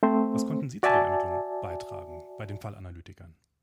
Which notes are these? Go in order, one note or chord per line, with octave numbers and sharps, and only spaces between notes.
A3 C4 C5
F#4 D5 E5 G#5 A5